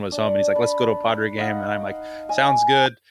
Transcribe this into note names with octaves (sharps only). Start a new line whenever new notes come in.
D4
B4 A5 B5
D#4 D#5 F5 F#5
D#5 G#5 E6